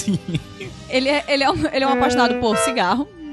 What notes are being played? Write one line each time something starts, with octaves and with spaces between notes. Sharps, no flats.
B3
A#4 C5 E5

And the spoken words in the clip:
Sim. Ele é, ele, é um, ele é um apaixonado por cigarro.